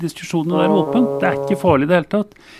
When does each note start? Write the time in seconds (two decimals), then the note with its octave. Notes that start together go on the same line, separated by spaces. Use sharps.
0.52 D#3
0.87 C#3
1.22 C#3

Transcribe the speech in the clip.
diskusjonene der åpent. Det er ikke farlig i det hele tatt.